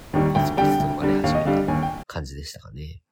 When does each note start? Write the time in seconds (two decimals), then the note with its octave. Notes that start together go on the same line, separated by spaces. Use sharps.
0.13 D#2 D#3 G3
0.35 D2 G5
0.57 D3 G3 G5
0.80 D2
1.02 D3 G3
1.24 D#2 F5
1.35 D#5
1.45 D3 G3 F5
1.68 D#2 G#5
1.82 G5